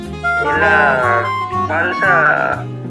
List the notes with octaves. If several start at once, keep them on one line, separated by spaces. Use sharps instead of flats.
F5
D4
G#3
F#4
C6
F#4
F#5
C#6
G4